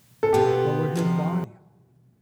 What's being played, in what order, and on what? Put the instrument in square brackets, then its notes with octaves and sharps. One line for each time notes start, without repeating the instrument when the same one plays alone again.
[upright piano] A4
[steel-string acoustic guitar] B2 B3 F4 [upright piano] G4
[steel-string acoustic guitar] F2 C3 F3